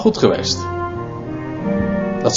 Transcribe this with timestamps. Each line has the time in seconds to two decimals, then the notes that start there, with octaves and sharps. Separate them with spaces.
0.22 F#2 C3
0.55 F4
0.92 A#2 D#3
1.25 C3 D#4
1.60 E3 F3 G3 A#3 A#4 D5
1.99 F#4